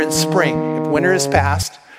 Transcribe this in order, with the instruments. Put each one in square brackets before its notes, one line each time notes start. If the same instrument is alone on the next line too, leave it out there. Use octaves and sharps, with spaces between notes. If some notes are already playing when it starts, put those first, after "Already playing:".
Already playing: [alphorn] D#3 [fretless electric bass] C#4
[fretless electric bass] E3
B3
[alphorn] C#3 [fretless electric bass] C#4
[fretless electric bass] F#2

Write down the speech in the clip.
in spring. If winter is past,